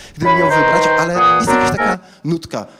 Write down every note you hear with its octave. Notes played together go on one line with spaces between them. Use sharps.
F#2 C#5 B5
D#3 B4 C5 G5 A#5
A#2 E3 G#4 F#5 D#6
F#3 B3 C4 D4 A#4
G#2 A#3 A4 A#4 G#5